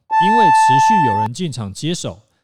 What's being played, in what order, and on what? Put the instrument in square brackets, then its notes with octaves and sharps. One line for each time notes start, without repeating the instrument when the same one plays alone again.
[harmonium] A5